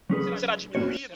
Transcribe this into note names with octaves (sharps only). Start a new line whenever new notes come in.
F#3 C#4 G#4 B4
A#3 C#4 F#4 C#5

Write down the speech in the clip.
Será diminuído?